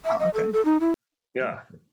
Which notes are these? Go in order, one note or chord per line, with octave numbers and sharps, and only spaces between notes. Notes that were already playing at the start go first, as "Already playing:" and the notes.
E5
D#5
A4
A4
D#4
E4